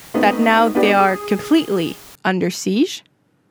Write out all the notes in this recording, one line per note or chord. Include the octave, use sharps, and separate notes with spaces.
A3 B3 C4 D#4 F#4
B3 D4 D#4 G4 B4 D5
G#4 D#6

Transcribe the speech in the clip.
that now they are completely under siege,